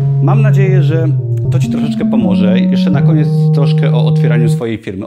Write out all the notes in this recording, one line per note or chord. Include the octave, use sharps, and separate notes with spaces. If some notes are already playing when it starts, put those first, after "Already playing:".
Already playing: C#3
D#3
C#3
A#2
C3
A#2
C3
A#3
A3
A3
F#3
C#3
D#3